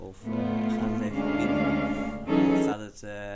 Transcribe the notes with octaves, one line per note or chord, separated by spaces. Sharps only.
A2 A3 B3 F4
D2 G#3 C#4 D4 F5
E3 F#3 C#4 D#4 G#4 A4